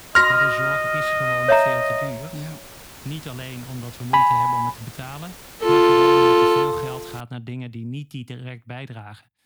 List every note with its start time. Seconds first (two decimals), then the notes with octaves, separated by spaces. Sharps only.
0.15 F#4 D#5 C6 F6 A#6
1.48 C#5 E5 A#5
4.13 G#5 B5
5.62 F4 A4